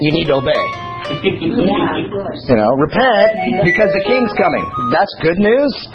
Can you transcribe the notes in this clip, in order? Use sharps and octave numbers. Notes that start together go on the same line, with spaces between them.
D#5
C#5
C#6
F4
D5
C#2
C5
E5
F#5
F#5
B6
D5
G#4
F#5
C#6
D#6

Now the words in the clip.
You need to obey. You know, repent because the king's coming. That's good news.